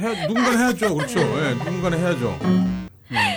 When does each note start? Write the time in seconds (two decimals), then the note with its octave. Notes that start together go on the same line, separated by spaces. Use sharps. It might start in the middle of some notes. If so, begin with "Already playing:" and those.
1.17 C#3 F3 G4 A4
2.41 A2 F#3 C4 D#5
2.65 B1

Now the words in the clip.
해야, 누군가는 해야죠. 그렇죠. 네. 네, 누군가는 해야죠. 네,